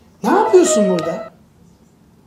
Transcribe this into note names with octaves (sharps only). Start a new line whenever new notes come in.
B4
E5
D#5
E5